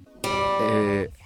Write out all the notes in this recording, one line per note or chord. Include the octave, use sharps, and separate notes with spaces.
G3